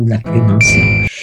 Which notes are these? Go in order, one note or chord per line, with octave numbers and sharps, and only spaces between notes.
G#2 E3
G#1 E2 D7